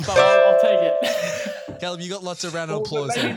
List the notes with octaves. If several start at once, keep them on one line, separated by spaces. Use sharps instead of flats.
C5 D5 E5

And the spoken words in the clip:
but I'll, I'll take it. Caleb. You got lots of round of Well, applause maybe there.